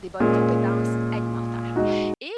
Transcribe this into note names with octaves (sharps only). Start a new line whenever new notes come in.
A#2 G#3 C#4 G#4
G#3 D#4 F#4